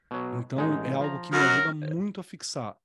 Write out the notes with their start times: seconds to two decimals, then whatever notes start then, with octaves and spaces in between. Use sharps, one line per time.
0.11 B2 F#3
0.57 A1 G#3 D#4
1.01 F3 A#5
1.33 F#2 F#3 A#4